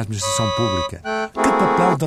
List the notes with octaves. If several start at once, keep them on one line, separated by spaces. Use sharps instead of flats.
C#5 B5 D#6
A3 G5 F#6
A3 A#3 C4 E4 F#4 G#4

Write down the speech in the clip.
administração pública? Que papel da